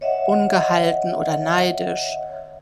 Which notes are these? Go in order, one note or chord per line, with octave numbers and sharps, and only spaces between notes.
C#5 D#5 E5 F#5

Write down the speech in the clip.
ungehalten oder neidisch,